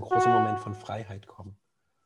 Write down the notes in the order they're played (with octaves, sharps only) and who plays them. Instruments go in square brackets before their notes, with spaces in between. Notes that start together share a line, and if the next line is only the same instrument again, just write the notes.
[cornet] F#4